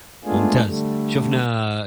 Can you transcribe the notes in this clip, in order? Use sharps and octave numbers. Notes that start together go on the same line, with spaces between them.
G#3 A3 B3 D4 F4 G#4
D3 G3 A3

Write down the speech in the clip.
ممتاز. شفنا